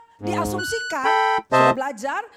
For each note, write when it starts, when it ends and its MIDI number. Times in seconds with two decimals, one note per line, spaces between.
0.21 0.58 44
0.58 0.92 90
1.04 1.38 69
1.04 1.38 79
1.04 1.38 83
1.52 1.70 48
1.52 1.70 72
1.52 1.70 75
1.52 1.70 76
1.52 1.70 81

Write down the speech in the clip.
diasumsikan sudah belajar,